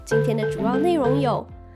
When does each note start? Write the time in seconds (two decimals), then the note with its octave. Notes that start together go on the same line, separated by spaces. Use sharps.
0.11 D3 A4
0.43 A4
0.58 G3 C4
0.74 A4
1.04 D3 A4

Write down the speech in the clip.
今天的主要内容有：